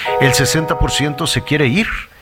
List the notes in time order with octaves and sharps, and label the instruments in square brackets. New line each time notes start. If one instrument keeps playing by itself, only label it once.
[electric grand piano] G#4 B4 D#5 F#5 A#5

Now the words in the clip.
El 60% se quiere ir.